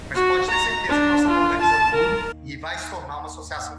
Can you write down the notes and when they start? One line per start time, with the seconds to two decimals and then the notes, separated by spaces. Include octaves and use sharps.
0.15 F#4
0.51 A#5
0.89 D4
1.28 F4
1.62 A5
1.95 A#4